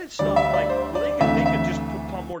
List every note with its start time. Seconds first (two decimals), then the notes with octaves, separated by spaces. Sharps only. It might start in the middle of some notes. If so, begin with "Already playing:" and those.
0.19 D2 D3 G3 D5
0.36 E5
0.54 D5
0.69 C5
0.95 D5
1.20 D2 C3 E3 A3 E5
1.46 E5